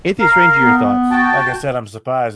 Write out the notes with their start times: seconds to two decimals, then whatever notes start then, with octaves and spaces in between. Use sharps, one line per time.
0.20 A#4 F5
0.58 B3
1.11 F#4 G5 A5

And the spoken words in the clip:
Atheist Ranger, your thoughts? Like I said, I'm surprised.